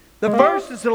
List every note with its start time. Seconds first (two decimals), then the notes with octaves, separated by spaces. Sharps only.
0.27 G#3
0.33 A#3
0.39 G4